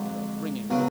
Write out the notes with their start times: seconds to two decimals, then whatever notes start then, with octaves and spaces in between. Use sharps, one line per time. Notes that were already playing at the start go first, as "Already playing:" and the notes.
Already playing: F2 D3 F#3 G#3
0.70 C#3 F#3 B3